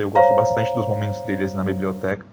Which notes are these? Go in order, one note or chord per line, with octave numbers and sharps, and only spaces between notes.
C5 C#5 F5 A#5